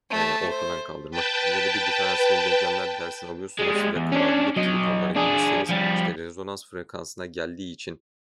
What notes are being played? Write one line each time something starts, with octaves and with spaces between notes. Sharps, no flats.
A3 A5
C5
B4 G5 A5
G3 G#3
E2
C#4 D4
F#3 D#5
D4 G#4
F3 G3